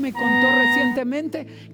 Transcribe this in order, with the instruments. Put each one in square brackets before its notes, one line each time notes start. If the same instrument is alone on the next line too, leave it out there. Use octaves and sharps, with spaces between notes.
[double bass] B3 [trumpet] A#5